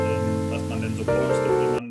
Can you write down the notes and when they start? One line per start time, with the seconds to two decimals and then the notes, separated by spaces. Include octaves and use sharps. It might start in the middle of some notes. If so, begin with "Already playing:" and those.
Already playing: F#2 D#3 A3 C4 D#4 A4 C5
0.27 F#2 D#3 A3 C4 D#4
1.08 C3 G3 A#3 D#4 G4 A#4 D5
1.29 A4 C5
1.49 F#4 A4